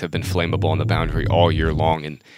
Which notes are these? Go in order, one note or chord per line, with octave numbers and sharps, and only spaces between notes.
F#2
G2
A2
E1
F#2
G2
C2
G#2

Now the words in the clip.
have been flammable on the boundary all year long, and